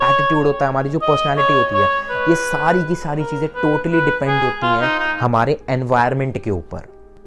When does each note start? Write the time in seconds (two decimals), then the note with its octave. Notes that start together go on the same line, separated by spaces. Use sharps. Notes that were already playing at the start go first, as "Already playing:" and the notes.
Already playing: C#5
1.02 D#5
1.37 C#5
1.74 C#5
2.10 B4
3.18 A#4
3.55 B4
3.91 B4
4.27 G#4
4.63 F4
4.81 D#4
4.99 D#4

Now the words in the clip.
एटीट्यूड होता है, हमारी जो पर्सनैलिटी होती है, ये सारी की सारी चीज़ें टोटली डिपेंड होती हैं हमारे एनवायरमेंट के ऊपर।